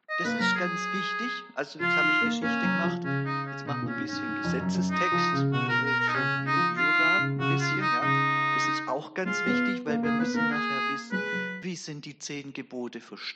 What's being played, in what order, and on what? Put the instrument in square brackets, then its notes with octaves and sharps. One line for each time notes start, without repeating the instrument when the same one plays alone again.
[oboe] D#5
[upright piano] A#3 [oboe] B4
[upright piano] F#3 [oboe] A#4
[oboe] G#4
[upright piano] F3 [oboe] F4
[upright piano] D#3
A#3
[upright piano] A#3 [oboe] C#4
[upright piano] F#3
F3
[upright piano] C#3 [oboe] C#4
[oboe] D#4
C#4
[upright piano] B2 [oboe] D#4
[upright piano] A#2
[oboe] C#4
[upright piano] G#2
[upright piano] G#2 [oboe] C#4
[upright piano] G#2
F2
F#2
F#2
[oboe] D#4
[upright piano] F3
C#3
[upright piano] B2 [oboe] F#4
[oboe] A#4
A#4
A#4
D#4
[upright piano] C#3 [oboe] C#4
[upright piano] C#3
[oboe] D#4
[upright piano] F3
[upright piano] D#3 [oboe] F4
[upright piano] D#3
C#3
[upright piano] C#3 [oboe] F#4
[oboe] F4
[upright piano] D#3
[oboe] D#4
[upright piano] C#3 [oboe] D#4
[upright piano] D#3
[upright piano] G#3 [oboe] F4
[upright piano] B3
A#3
[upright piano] A#3 [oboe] G#4
[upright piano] B3 [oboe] B4
[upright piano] A#3 [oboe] A#4
[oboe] G#4
[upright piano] G#3 [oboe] B4
[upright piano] F#3